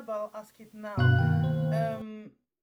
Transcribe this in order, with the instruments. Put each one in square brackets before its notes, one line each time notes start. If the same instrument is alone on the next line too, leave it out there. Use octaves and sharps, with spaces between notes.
[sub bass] G2 [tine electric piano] B2 F5 F#6
[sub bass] D#3 [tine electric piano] A#3 G5
[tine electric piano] C5